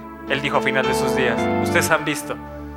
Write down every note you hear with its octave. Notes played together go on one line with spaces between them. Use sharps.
A3 B3
G2 F4 F5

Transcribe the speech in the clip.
Él dijo a final de sus días, ustedes han visto